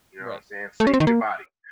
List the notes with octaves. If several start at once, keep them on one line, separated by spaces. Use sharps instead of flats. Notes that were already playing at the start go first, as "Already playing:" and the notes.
A3
C#4
C4
D#3
A#3